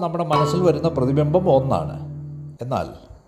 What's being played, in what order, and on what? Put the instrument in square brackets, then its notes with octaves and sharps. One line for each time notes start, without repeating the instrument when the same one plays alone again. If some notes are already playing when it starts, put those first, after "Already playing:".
[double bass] E2 [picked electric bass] D3 [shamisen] A4 B5 [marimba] C#6